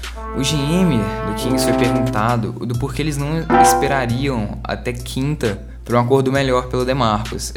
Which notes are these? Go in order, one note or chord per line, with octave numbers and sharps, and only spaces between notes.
A3
C3 E4
B3 F4 G5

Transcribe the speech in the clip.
O GM do Kings foi perguntado do porquê eles não esperariam até quinta para um acordo melhor pelo DeMarcus.